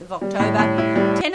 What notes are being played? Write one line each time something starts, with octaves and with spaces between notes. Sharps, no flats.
G3
A2
A2
E4
G3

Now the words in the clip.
of October. 10